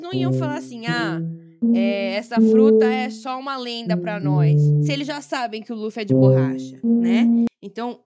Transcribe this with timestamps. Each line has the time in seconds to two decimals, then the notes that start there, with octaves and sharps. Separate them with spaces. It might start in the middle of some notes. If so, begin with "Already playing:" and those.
0.13 C3
0.88 E3
1.63 A#3
2.37 A3
3.86 F3
4.23 D3
6.10 C3
6.84 A#3